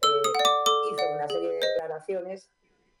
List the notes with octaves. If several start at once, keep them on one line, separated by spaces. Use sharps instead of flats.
A4 E6
D#6
D5 F#5
D6
A4 D6
D5 F#5
G#4
C5 D#5